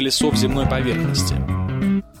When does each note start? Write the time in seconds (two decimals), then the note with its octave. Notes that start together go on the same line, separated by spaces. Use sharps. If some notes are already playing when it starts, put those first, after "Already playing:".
0.21 B3
0.32 G#2
0.49 D1
0.64 C#2
0.79 B2
0.91 E3
1.04 C#3
1.17 F#2
1.30 C2
1.48 F#2
1.68 C3
1.82 G3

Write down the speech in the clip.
лесов земной поверхности–